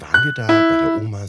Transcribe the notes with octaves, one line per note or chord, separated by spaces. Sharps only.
F#6
E4